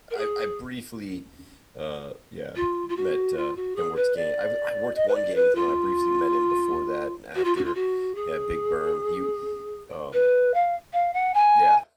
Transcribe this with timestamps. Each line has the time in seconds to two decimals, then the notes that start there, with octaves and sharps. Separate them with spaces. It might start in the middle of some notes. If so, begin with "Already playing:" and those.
0.10 A#4
0.16 G#4
2.55 F4
2.88 F4
2.96 F#4
3.36 F4
3.55 F#4
3.75 G#4
3.95 B4
4.15 D5
4.95 D#5
5.07 B4
5.15 D5
5.34 B4
5.55 F4
7.35 F#4
7.44 F4
7.55 F#4
7.64 F4
7.74 F#4
8.14 G#4
10.12 B4
10.53 F5
10.92 F5
11.13 F#5
11.33 G#5